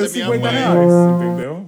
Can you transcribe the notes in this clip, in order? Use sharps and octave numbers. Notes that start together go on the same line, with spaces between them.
B2
F3